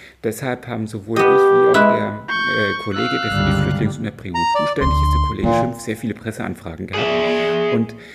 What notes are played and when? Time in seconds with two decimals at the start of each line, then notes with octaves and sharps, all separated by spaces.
1.16 B3 G4 D#5
1.74 G#3 E4 B4
2.28 C#6 G6
2.94 F5 E6 F#6
3.32 G1 C#2 G3
4.35 A#5
4.55 D5
4.81 D2 D4 C6
5.43 A#2 E3
6.94 G#4 E5